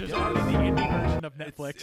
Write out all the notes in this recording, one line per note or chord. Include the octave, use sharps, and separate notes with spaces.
D#2 D#3 F4 C6 D6 D#6
G#2 D3 G#3 C4 D4 F4
D2 A#2 D#3 G3 G#3 C4
A#1 F#5 A5 D7 D#7
A#1 A#2 E3 G3
D#2 B2 D#4